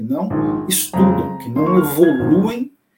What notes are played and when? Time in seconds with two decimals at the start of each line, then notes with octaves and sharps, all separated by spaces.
0.30 A#1 G#2 D#3 G#3
0.94 F2 C#3 G#3 C4 A#5
1.56 D#2 D#3 A#3 C6
1.67 C#6
1.77 F6
2.03 G#6
2.19 A#1 G#2 D#3 A#3